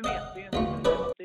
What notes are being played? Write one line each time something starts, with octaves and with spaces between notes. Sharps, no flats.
D#5 F5 F#5
D2 F4 C#6
C#4 B4 D5 E5 B5 D6